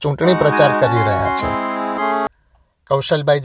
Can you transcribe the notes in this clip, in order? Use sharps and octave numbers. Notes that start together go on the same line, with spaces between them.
G#3 D#4 F#4 F#5
G#5
C#4 F#4 A5
C6
C#6
C6
G#3 C4 E4 G#4
A3 C#4 G#4 C6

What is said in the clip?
ચૂંટણી પ્રચાર કરી રહ્યા છે. કૌશલભાઈ